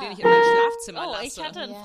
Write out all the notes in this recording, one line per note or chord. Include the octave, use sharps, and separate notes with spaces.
A#4